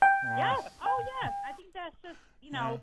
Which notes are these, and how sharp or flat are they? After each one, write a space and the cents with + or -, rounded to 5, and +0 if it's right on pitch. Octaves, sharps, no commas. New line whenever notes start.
G5 +5
G5 +35